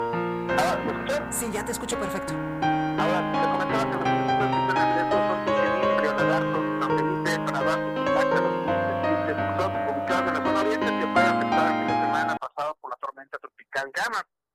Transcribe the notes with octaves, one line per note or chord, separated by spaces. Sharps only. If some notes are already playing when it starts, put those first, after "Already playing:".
Already playing: A#2 A#3 A#4
F3
C2 C5
A#2
C2
C2
C#4
D#3
D#3 G5
G#3
C#4 G#5
C3
C3 G5
G5
C3
A#5
D#4 G#5
G#3 D#5
G#3 C#5
C5
C#5
G#3 C#5
D#3 C5
D#3
D#3 A#4
G#3
D#4 C5
C4 C5
C#5
C5
F3 A#4
G2 C5
D#4 D#5
G2
G2
C4
D#4
G#3
A#2 F5
D#4 G5
A#2 G#5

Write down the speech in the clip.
Ah, ¿Me escuchas? Sí, ya te escucho perfecto. Ahora, te comentaba que los municipios que están en riesgo son Tizimín, Río Lagartos, San Felipe, Panabá, Suquilaca, Los Espite y Buxos, ubicados en la zona oriente que fue afectada el fin de semana pasado por la tormenta tropical Gama.